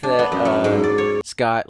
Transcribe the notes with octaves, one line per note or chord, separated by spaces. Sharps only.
D4
B3
F#2
F#3
G#2
D5
C#5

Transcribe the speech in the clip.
that uh, Scott